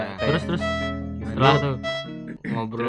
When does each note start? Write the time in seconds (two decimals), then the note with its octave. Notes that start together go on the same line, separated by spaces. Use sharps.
0.19 E2 D#5
0.40 B2 G#3 C#4
0.60 E2 E5
0.80 B2 G#3 C#4
1.01 E2
1.22 B2 G#3 C#4
1.43 E2 E5
1.64 B2 G#3 C#4
1.84 C#3 E5
2.05 F3 A#3 D#4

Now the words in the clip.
Ya. kayak Terus terus gimana setelah Lu- tuh ngobrol